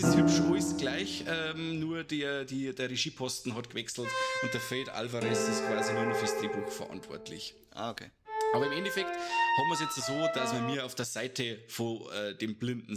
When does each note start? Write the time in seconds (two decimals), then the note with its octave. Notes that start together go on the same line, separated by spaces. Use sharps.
0.02 E2 G2 F3 E4 B4 F6
4.04 C5
5.21 A3 G4 G#4 C5
8.27 A4
8.62 C5
8.97 F4
9.30 A#5
9.73 E6
10.03 E5
10.35 A#3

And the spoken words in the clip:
ist hübsch alles gleich, ähm, nur der, die, der Regieposten hat gewechselt und der Fade Alvarez ist quasi nur noch fürs Drehbuch verantwortlich. Ah, okay. Aber im Endeffekt haben wir es jetzt so, dass wir mir auf der Seite von äh, dem Blinden